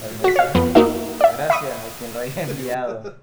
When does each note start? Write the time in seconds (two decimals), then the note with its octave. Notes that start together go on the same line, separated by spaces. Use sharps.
0.24 F#4 B6
0.36 C#5 F5
0.55 F2 B3
0.75 A#3 D#4 F#4 E5
1.21 D5 E5
1.50 E5 B5 C#6 D#6